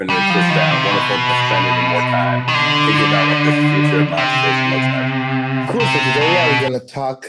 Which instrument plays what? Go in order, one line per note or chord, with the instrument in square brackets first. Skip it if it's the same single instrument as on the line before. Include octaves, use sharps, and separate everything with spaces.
[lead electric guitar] G3
F3
D#3
C3
B2
D#3
D3
C3
C3
B2